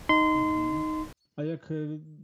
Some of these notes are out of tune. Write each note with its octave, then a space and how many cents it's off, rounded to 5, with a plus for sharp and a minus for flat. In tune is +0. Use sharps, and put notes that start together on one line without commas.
D#4 +0 C6 -25